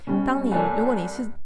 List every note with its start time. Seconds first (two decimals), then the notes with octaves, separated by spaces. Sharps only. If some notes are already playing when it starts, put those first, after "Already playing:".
0.07 B2 G3 C#4
0.51 C2 A#3 A4 C#5 D5 G#5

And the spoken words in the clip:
当你如果你是